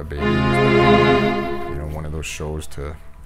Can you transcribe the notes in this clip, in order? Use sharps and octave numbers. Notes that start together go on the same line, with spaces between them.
C3 G#3 F4